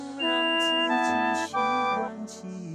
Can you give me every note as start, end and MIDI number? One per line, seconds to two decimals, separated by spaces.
0.20 1.44 64
0.20 0.89 101
0.89 1.42 59
0.89 1.43 81
1.54 2.06 59
1.54 2.06 79
1.54 1.94 86